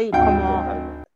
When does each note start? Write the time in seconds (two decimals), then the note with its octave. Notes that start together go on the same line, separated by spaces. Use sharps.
0.13 G#1 D2 G5